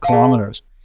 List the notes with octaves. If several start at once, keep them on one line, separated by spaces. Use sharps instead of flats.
G#4 F5 A5